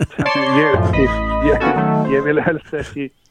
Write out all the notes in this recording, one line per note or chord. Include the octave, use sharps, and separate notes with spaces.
C#5 D5 A5 C6
F#2 A2 F3
A1 D#5 B5
A#3 B3 C#4 F#4 A4
D#3 F#3 A3
C5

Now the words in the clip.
að ég, ekki, ég, ég vil helst ekki